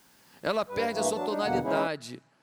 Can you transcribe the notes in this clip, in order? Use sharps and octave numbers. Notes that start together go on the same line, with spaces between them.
G2 G3 B4
G2 E3 A3 A#3
F#3 D4 A5
D4 D#4
E2 B2 D3 A#3 F#5
G#3 C#4 D#4 E4 G#4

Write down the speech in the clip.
ela perde a sua tonalidade.